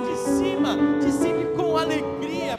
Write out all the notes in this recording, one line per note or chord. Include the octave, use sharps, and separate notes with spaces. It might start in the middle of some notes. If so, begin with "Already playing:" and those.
Already playing: G3 B3
E2
G3 C#4
E2
G3 D4
E2
D4
E2
C#4
E2
D3 E4
D3
D3
F#2
F#2
F#2
F#3
F#3
E5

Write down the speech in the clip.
dizima, dizime com alegria,